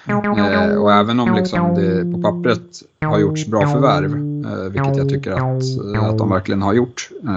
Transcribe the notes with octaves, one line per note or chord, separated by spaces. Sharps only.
G#3
G#3
G#3
G#3
F#3
F3
D#3
D3
C#3
C3
A2